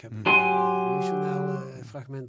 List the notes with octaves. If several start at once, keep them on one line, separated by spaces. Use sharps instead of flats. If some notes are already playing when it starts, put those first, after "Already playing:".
F#3 G4 G#5 C6